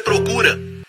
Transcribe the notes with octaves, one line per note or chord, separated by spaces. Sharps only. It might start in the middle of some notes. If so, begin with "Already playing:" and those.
F#2 C3 F3 G4